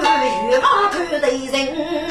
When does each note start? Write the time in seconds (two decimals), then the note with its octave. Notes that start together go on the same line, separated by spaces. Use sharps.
0.04 C#5 A5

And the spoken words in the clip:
欲望看的人，